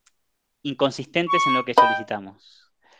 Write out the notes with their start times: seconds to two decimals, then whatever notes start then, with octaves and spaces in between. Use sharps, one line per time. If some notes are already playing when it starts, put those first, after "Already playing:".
1.29 C#6
1.78 D#5 G5 B5